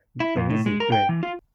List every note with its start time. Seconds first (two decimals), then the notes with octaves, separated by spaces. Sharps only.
0.20 E4
0.37 F2
0.50 A2
0.66 G#3
0.80 A#4
0.92 G5
1.09 E3
1.23 F4